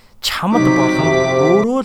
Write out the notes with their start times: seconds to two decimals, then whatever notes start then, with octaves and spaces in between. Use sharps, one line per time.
0.52 C3 F#3 D#4 D6 B6
0.99 F2 C3 E5